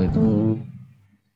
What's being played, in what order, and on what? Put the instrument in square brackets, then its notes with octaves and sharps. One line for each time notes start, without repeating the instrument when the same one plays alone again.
[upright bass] D3
[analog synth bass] A2
[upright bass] C#3
[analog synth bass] G#2
A2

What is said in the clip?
itu?